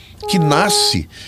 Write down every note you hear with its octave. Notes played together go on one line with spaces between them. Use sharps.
G#4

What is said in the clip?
que nasce